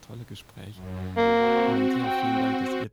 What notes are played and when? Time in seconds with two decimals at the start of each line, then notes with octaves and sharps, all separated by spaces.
0.73 F#2
1.17 A#3 C4 F#4
2.06 G5